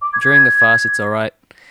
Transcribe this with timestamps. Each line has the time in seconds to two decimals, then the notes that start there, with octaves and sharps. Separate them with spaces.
0.02 D6
0.13 G#6
0.25 G#6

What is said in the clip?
During the fast, it's all right.